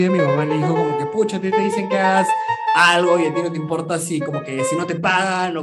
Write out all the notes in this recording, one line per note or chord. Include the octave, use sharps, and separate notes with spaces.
C5
C#5
C5
A#4
A4
F#4
A4
A4
A#4
C5
A#5
A5
A5
A#5
A5
C#5
F#4
A#4
C#5
C#5
D#5
C5